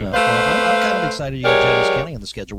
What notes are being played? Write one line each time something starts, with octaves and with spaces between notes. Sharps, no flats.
A3 B4 C5 F5
F#3 G#3 D4 G4 A#4 C#5